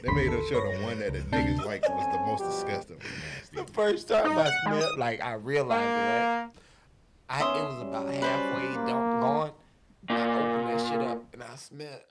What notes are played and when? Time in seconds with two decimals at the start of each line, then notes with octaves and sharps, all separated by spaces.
0.08 G#1 D#2 D3 B5 C6 B6
0.28 A4
0.54 G2 B4 C#5 A#6
1.09 C#2
1.33 D2 C3 D4 A5 G6 C7
1.86 C4 C#4 A4 C#5 G#5
2.38 B2 F3 G3 F#4 G4
4.24 D#4
4.45 F#5
4.66 G#3
4.81 D#6
5.69 A#3
7.40 D#3 B3 C#4 E5 C6 D#6
7.80 F#3 G3 C#4
8.22 B4 C5 D5
8.73 A#3
10.10 A#2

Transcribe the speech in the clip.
They made sure the one that the niggas liked was the most disgusting. the first time I smelled, like I realized it, right? I it was about halfway done, gone. I opened that shit up and I smelled.